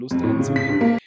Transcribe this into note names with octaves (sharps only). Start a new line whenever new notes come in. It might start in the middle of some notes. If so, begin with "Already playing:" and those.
F2
A2
C#3
B6
G2
A#3